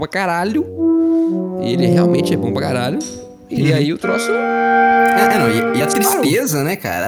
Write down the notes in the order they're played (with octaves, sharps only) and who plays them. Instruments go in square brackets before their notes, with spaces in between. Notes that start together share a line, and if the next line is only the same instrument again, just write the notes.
[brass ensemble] F#2
E4
F#3
F3
G2
B3
[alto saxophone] A#3
[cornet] G5
G4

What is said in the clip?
pra caralho. E ele realmente é bom pra caralho. E aí o troço. É, é, não, e, e a tristeza, né, cara?